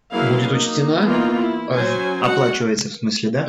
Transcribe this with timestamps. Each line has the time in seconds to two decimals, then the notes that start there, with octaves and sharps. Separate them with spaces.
0.12 F#3 A#3 E4 G#4 B4 F5
0.46 A#3 D#4
1.04 E3 A#3 B3 D#4 F4
1.38 E4
1.73 F#3 C#4 C5 G#5
2.25 F#4 F#5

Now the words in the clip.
будет учтена. А оплачивается в смысле, да?